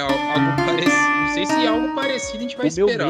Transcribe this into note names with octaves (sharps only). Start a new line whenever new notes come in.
D4
C#3
F4
D4
D#4
C#5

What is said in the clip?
Al- Algo parecido. Não sei se algo parecido a gente vai o meu esperar.